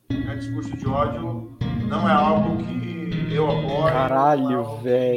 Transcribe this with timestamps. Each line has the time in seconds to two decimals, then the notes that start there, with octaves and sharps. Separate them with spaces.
0.10 A#2 C#4
0.86 A#2
1.61 A#2 A#3
1.80 G#3
1.98 G3
2.17 G#3
2.36 A#2 F3
3.11 A#2 D#3
3.30 D#3
3.50 D#3
3.68 D3
3.87 A#2